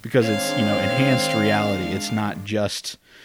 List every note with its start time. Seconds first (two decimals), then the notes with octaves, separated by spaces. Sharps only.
0.23 D#3 G#3 C4 D4 C#5 F5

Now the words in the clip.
Because it's you know enhanced reality. It's not just